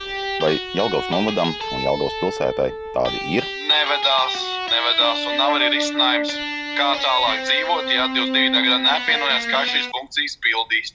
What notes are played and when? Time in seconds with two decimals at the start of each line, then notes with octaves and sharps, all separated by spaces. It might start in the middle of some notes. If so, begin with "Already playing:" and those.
Already playing: G4
0.41 G4
0.48 F#4
0.80 F#4
1.13 G4
1.29 G#4
1.45 G#4
1.61 A4
3.06 G4
3.39 G4
3.71 G4
3.87 G#4
4.03 G#4
4.19 G4
4.35 F#4
4.68 E4
5.00 D4
6.30 D4
6.94 C#4
7.26 C4
8.87 B3
9.09 A#3
9.30 A#3
9.53 B3
9.68 B3